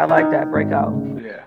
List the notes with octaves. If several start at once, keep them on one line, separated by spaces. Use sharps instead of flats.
E3
D#3 D#4
D#4
G#1
A3
C#3